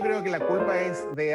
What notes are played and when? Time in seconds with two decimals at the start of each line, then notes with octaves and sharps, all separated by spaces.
0.01 G4
0.40 C4 G#4 B4 C#5 D5
0.57 G#3 F4 A4 C5
0.99 G#4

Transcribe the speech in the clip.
creo que la culpa es de